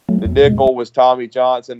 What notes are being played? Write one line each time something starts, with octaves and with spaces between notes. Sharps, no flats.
F#3 A3
E2
B2 G#3